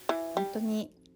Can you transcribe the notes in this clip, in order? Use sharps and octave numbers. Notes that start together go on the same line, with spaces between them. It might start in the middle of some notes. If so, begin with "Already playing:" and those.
E3
G3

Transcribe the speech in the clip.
本当に